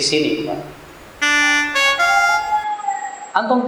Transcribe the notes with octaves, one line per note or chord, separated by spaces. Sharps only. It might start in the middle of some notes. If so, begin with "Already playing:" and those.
D4
C#5
F5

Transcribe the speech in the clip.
sini. Antum